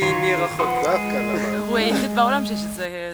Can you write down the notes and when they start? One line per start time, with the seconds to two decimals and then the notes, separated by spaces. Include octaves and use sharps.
0.02 D#3 F4 C#5
0.59 F3 B4 F#5 C6 D#6
0.85 G#3 G#4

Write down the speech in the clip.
מרחוק. דווקא לבן. הוא היחיד בעולם שיש את זה.